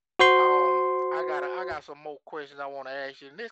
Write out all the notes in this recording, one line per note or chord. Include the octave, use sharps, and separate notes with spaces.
F#4 C5 C6